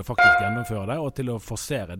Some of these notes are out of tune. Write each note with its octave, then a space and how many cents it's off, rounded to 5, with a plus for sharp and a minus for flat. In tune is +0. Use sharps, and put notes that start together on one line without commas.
F5 +20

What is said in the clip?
å faktisk gjennomføre det, og til å forsere